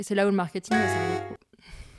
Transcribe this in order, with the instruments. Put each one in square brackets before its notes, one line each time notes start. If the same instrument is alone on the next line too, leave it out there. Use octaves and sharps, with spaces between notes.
[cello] G2 F5 [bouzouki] E4 G#4 [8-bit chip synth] F#4 [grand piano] F#5 G#6 A#6